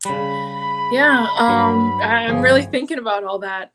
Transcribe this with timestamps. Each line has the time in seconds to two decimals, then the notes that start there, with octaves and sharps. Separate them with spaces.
0.05 C#3 G3 B5
1.48 G2 F#3
2.28 G1 F3 G#4